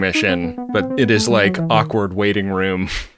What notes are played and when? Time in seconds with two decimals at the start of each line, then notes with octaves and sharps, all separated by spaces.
0.15 D#4
0.29 C4
0.44 B3
0.58 B3
0.69 B3
0.80 C4
0.90 C4
1.01 B3
1.16 A3
1.30 G3
1.44 F#3
1.58 E3
1.73 D#3